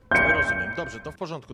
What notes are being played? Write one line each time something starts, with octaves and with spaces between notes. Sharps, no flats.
G6 C#7